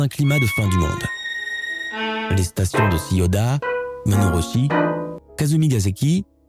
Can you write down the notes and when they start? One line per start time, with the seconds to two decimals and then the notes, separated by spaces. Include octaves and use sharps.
0.23 C#6
0.62 F4
0.98 A#6
1.92 A3
2.74 C#3 D#4 E4 G4 A4 C5
3.62 B4
4.13 A#3 C#4 F4
4.70 D3 E3 F3 D4 D#4 B4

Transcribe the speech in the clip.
un climat de fin du monde. Les stations de Chiyoda, Manuroshi, Kazumigaseki,